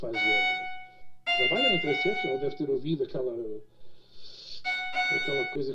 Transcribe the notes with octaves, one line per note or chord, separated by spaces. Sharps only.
F#5
F5
F5
F#5
F#5
F#5